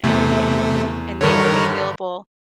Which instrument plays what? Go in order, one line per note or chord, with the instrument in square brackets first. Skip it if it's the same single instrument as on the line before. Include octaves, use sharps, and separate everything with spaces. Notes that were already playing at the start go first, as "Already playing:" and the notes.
[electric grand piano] E2 [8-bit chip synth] C3 A3
[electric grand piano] G2 D3 [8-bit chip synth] D#3 A#4 C#5